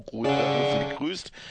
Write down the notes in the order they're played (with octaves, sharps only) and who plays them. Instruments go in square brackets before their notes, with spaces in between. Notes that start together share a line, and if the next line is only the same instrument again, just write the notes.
[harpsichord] C#3 [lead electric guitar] D5 F#5